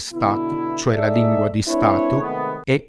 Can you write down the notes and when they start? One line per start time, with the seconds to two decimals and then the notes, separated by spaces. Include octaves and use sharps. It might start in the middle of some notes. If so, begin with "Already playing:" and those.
0.13 B2 D3 B3 E4
0.91 G#3 D#4 A4 D5 E5
1.67 A3 C4 D4 E4 B4 C#5
2.20 C3 D#3 G#3 A3 B3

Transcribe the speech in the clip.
Stato, cioè la lingua di Stato, è